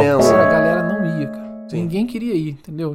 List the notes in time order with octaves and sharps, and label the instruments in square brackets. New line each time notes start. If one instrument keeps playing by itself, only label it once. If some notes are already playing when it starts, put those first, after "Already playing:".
[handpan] A3 G#4 C#5 D#5 E5